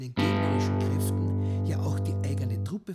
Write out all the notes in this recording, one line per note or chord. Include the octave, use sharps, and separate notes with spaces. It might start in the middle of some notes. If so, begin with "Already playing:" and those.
G2 B3